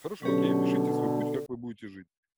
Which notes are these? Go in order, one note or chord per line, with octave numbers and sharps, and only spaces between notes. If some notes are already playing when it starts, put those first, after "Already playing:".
B2 D3 F#3 C#4 G4 C#5